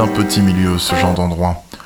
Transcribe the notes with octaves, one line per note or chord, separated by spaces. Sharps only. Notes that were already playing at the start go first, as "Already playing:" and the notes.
Already playing: C3 D#3 G3 B3 D#4
B3 C4 D4 G#4 C5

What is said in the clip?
un petit milieu, ce genre d'endroit.